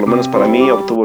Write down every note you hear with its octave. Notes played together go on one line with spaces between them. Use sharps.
C3 D6
G3 C4 E4 C6
G3 D6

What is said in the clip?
lo menos para mí, obtuvo